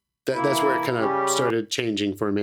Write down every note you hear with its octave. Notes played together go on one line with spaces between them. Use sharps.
E3 A#3 E4
C#3 G3 C#4 G4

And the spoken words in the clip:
that, that's where it kind of started changing for me.